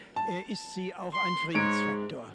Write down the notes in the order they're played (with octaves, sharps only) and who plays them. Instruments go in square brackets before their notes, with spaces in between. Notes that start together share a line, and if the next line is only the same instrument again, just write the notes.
[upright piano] A5
[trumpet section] C6
[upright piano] G#2 G#3 D7 [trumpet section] C#5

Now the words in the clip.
äh, ist sie auch ein Friedensfaktor.